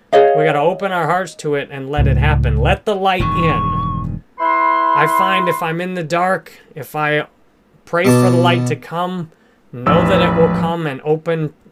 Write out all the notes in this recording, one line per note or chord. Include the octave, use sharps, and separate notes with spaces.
G#4 C#5 D#5 F5
C#2 A2
E1 G2 D#3 C#6
E4 B4 C6
B2 A5 D6
A1 E2 G#2 F3 D#4 B4 E6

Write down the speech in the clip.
We got to open our hearts to it and let it happen. Let the light in. I find if I'm in the dark, if I pray for the light to come, know that it will come and open